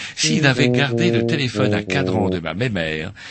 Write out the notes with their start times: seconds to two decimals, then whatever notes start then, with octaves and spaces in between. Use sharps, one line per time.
0.23 D#3
0.56 B2
0.89 A#2
1.55 G#2
1.87 F#2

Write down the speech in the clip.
s'il avait gardé le téléphone à cadran de ma mémère,